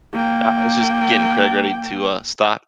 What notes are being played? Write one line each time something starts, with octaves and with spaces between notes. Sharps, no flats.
A#3 G5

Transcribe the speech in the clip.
I was just getting Craig ready to uh, stop.